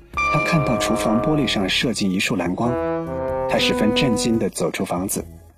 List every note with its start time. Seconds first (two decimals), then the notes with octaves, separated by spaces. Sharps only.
0.17 G#2 D6 D7
2.65 E3
3.07 C3
3.57 B3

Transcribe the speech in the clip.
他看到厨房玻璃上射进一束蓝光，他十分震惊地走出房子，